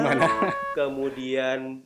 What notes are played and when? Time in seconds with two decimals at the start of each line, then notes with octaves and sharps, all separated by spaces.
0.07 D5
0.18 A3 E4 C#5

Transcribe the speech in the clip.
mana? Kemudian